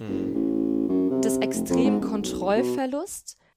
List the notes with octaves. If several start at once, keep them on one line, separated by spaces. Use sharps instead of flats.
F#1
A1
F#2
C3
F1
F2
G#2
D#1
B1
B2